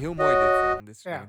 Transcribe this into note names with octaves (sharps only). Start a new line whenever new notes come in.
F#4 C#5 D#5